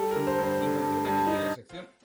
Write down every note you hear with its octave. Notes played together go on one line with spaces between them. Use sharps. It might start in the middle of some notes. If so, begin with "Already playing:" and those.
Already playing: G3 A4
D3 A#4
C5
G2
C5
D3
G2
G2
D#4